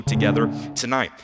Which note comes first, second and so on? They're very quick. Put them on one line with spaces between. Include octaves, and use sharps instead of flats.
C#3 A3 A2 D4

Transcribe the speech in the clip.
together tonight.